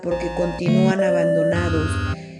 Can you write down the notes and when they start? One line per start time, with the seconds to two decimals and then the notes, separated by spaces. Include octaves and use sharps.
0.11 A1
0.66 D3 A3
0.99 D5
1.53 E2 G2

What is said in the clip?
porque continúan abandonados.